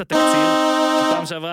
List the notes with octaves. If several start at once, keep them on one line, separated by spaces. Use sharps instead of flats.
C4 D#4